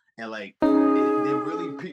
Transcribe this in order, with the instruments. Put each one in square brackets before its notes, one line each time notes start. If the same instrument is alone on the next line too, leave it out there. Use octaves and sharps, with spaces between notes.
[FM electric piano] C#4 [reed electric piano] D#4 [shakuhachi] G#4